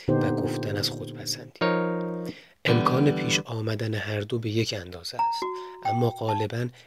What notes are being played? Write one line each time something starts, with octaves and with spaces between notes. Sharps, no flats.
A#2 D3 B3 D#4 G4 C5
F3 D#4 A#4 C#5
E2 D3 G3 B3
A#5
F#4
G5
A5